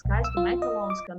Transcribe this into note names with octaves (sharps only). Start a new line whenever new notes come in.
B1
E6
F4
D#5
D6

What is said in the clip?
skaistu metalons, ka,